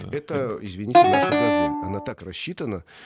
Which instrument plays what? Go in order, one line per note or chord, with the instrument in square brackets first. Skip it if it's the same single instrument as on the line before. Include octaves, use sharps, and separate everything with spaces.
[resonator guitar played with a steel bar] F4
F#4
C#4
F#3
D4